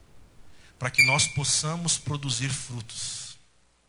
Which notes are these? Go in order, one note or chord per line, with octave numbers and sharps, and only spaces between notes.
C#7 D7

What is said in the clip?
Para que nós possamos produzir frutos.